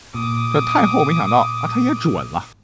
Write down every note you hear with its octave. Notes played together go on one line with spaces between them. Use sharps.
A#2 D6 D#6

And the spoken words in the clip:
这太后没想到啊，她也准了。